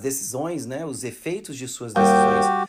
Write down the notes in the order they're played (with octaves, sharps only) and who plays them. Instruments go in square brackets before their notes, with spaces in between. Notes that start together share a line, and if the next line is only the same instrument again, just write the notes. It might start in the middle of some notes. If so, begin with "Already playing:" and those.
[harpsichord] D#2 [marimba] G3 [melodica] F#4 G4 [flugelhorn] G5